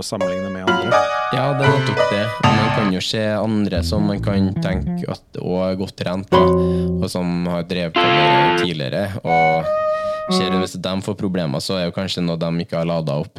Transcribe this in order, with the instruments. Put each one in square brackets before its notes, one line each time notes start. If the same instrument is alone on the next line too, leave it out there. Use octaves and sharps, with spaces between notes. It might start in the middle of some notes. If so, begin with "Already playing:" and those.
[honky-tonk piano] C#5
F#3 F4 B5 F6 F#7
D5 D#5 F#5 G#5 D6 D#6
C3 A4 B5 F#6 D7
B4 D5 D#5 B5
G#1 C#2 B3 A5 D#6 F7
[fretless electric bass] E2
E3
A1
G2
E3
C#2
F3
[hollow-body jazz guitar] F2 F#4 C#5 B5 C6
[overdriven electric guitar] F4 A4
[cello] F#5
D#5
F#3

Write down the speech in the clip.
å sammenligne med andre. Ja, det er nettopp det. Og man kan jo se andre som man kan tenke at òg er godt trent, da, og som har drevet på med det tidligere. og ser Hvis de får problemer, så er det kanskje noe de ikke har lada opp